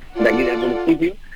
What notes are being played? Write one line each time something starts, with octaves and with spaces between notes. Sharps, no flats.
F4 A4 D5 F#5